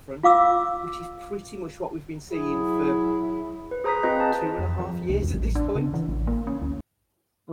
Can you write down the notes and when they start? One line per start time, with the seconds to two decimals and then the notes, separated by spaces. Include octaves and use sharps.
0.23 F4 F5 D6 E6
2.31 F#3 E4 G#4
3.71 B4
3.84 G#4 C5 A#5 D#6 G6 B6
4.03 C4 F4 G#4 B4 D#5 G6
4.20 A5
4.59 F2
4.79 F3
5.09 C2
5.22 E2
5.34 A1
5.55 D4
5.75 C#3
5.94 E3
6.08 A1
6.27 A#3
6.47 C#4
6.62 D2